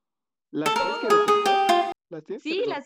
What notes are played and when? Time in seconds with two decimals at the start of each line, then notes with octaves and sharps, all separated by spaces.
0.66 A4
0.76 A#4
1.10 G#4
1.28 G#4
1.46 G4
1.69 F4